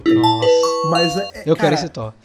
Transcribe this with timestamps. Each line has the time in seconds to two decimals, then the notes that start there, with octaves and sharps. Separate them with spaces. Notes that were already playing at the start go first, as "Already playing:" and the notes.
0.06 E4
0.24 A5
0.42 B4
0.63 C#6
0.95 F5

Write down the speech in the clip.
tenho. Nossa. Mas é, Eu cara, quero esse Thor.